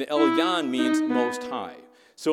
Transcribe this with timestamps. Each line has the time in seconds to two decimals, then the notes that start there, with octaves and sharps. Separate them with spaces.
0.16 E4
0.78 D#4
1.09 B3